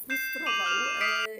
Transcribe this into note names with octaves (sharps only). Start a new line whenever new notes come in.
G6 C7 E7
D6 D#7 F7 F#7
D6 F6 E7 F7
D#6 B6 C7 D7